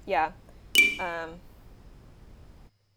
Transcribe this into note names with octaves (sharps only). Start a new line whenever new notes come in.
D7 F#7